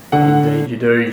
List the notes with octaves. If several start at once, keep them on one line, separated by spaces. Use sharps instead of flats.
D3 F#5